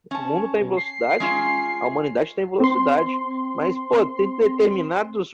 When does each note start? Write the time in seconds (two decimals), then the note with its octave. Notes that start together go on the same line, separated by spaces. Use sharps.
0.11 C#4 A5
0.77 C7
1.20 G#3 C#4 F4
2.60 C4 C6